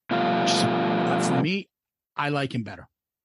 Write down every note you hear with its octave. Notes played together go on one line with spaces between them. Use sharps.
B2 F3 G3 A3 F4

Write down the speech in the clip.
Just uh, for me, I like him better.